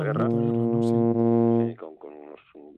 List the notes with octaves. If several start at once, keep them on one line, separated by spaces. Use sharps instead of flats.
A#2
A#2